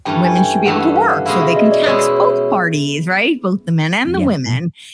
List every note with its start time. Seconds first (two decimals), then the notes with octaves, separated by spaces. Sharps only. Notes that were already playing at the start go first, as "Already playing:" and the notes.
0.05 G2 E3 A3 C#4 G5
0.24 G#5
0.35 G5
0.65 G2 E3 A3 C#4 F#5
0.81 F#5
0.96 F5
1.11 F#5
1.26 B2 G#3 C#4 E4 F5
1.41 E5
1.56 D#5
1.71 D5
1.86 B2 G#3 C#4 E4 C#5
2.16 C#5